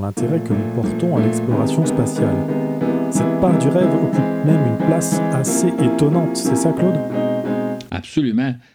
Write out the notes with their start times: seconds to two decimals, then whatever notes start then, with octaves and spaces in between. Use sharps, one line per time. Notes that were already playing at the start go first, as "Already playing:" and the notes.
0.17 A#2 F3 A3
0.50 A#2 F3 A3
0.84 A#2 F3 A3
1.15 A#2 F3 A3
1.49 C3 D#3 G#3 B3
1.82 C3 D#3 G#3 B3
2.16 C3 D#3 G#3 B3
2.48 C3 D#3 G#3 B3
2.81 C3 E3 G#3 B3 E4
3.14 C3 E3 G#3 B3 E4
3.46 C3 E3 G#3 B3 E4
3.80 C3 E3 G#3 B3 E4
4.13 E3 G#3 C4
4.46 E3 G#3 C4
4.80 E3 G#3 C4
5.12 E3 G#3 C4
5.45 C3 F3 A#3 C#4 E4
5.78 C3 F3 A#3 C#4 E4
6.11 C3 F3 A#3 C#4 E4
6.44 C3 F3 A#3 C#4 E4
6.77 B2 G#3 C4 D#4
7.10 B2 G#3 C4 D#4
7.44 B2 G#3 C4 D#4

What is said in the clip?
l'intérêt que nous portons à l'exploration spatiale. Cette part du rêve occupe même une place assez étonnante, c'est ça Claude? Absolument.